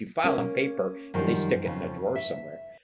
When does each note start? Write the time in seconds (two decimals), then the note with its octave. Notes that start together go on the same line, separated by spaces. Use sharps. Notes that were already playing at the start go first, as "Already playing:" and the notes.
0.24 A#3 C#4
1.14 F#2 D#3 F3 G3
1.65 F2 C#3 F4
2.15 E5